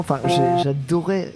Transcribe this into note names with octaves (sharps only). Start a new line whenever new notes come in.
F3 C4 F4